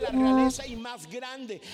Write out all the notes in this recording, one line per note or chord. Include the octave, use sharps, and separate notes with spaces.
A4
C#5
C4